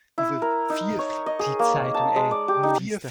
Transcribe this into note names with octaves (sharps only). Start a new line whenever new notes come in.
E4
A#4
D#4
C#5
D#5
G#4
A#3
A5
G#3
D5
G4
D#4